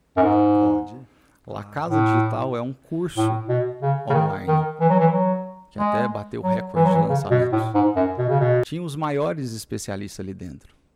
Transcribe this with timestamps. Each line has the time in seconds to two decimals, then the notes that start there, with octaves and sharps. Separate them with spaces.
0.17 F#2
0.22 G#2
1.85 A2
3.17 A2
3.48 B2
3.82 C#3
4.09 C#3
4.14 D#3
4.48 D#3
4.80 E3
4.89 F#3
5.00 E3
5.12 F#3
5.78 G#3
6.43 F#3
6.75 E3
6.85 F#3
6.93 E3
7.09 C#3
7.30 B2
7.52 A2
7.74 G#2
7.96 F#2
8.18 B2
8.29 C#3
8.40 B2